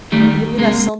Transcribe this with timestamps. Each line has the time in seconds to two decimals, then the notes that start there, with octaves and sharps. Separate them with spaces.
0.12 D#3 G3 A3
0.58 C3 G#3 A#3